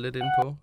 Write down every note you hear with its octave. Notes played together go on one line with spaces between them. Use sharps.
F#5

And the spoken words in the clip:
lidt inde på.